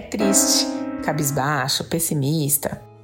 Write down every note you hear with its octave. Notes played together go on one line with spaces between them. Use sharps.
C4 C#4 D#4 E5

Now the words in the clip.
triste, cabisbaixo, pessimista.